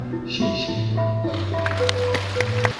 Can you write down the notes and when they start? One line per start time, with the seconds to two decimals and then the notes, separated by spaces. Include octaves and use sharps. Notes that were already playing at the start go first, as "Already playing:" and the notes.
Already playing: B2
0.13 E4
0.40 G4 E5 B5
0.68 A2 E4
0.95 G4 E5 B5
1.24 G2 E4
1.52 G4 E5 B5
1.80 B4
2.08 D5 B5
2.35 A2 B4